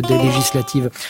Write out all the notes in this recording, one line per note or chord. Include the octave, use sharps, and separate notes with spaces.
F4
E4
C4
C#4
G4